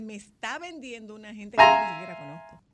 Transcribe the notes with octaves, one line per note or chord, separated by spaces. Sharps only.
E5 F5 G#5 A#5 C6